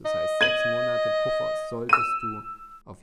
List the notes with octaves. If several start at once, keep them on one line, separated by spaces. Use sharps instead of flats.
D#5
G#6 D#7 F#7
E6 D#7